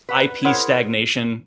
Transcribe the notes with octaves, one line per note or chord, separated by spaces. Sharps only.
B4 F#5
E4 G#4 A#4 C5 C#5 F#5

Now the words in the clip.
IP stagnation.